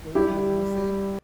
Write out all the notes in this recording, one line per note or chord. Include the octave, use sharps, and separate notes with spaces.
G3 E4 G4